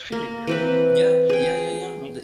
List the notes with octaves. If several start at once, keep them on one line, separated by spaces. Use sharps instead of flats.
A#3
E3 C4 B4
G#4 G5